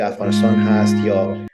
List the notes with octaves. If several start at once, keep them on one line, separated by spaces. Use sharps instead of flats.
G#2 F4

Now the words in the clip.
افغانستان هست یا